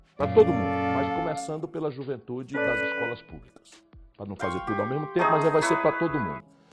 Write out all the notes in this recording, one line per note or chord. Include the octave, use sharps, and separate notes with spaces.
F#2 A#2 C#4 D5 F5
A4
C#4 A4 B4 D5
F5 G5 C6 C#6
G4
A3 C4 D#4 G#4
E4 B4 C#5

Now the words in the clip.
Para todo mundo, mas começando pela juventude das escolas públicas. Para não fazer tudo ao mesmo tempo, mas vai ser para todo mundo.